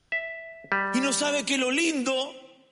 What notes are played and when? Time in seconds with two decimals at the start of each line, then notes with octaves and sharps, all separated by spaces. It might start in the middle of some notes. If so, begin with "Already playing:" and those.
0.12 E5
0.72 G3